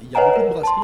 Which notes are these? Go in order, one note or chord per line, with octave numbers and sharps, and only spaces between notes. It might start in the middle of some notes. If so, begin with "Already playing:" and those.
B4 C#5 D#5 F#5 G#5 A#5
A#4
A5 C6